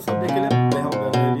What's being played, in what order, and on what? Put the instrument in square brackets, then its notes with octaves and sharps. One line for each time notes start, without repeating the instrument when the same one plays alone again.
[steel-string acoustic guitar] G#2
C#3
B2
F#2
G#2
B2